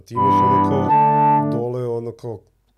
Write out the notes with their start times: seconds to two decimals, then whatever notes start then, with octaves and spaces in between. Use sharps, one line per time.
0.16 G2 E3 B3 D4 B5
0.88 D3 A3 D4 A5